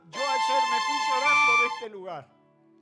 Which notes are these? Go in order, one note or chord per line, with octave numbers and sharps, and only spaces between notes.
A5 C6
D6